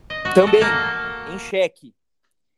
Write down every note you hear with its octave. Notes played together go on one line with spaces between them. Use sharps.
D#5
F#4
A4
A#3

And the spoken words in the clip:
também em xeque.